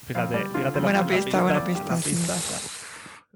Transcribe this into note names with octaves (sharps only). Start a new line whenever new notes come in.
F2 F5
G3 D5
D3 F4
F2 F4
F2 F4
G3 G4
D3 A#4
F2 D5
G2 G4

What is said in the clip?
Fíjate, fíjate la, Buena la pista, buena pista, la sí.